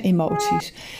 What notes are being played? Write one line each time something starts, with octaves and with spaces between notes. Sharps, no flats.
G#4